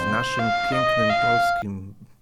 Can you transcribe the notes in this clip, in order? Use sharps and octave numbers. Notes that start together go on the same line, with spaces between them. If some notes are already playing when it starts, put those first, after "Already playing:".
Already playing: C5
F5
D#5
F5